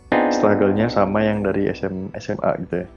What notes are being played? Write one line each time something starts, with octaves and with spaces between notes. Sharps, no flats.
B3 C4 D4 D#4 F4 G#4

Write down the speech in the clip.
struggle-nya sama yang dari SM, SMA gitu ya.